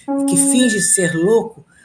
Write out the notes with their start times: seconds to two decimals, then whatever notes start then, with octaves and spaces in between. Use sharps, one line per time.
0.08 C#4
0.59 A6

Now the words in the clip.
que finge ser louco